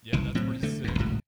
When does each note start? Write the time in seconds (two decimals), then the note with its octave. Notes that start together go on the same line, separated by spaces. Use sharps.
0.13 F#1 C2 E3
0.35 A2 F#3 C4
0.63 D3 A3
0.84 D#1 G#2
0.98 G#1 C#2 A2 F#3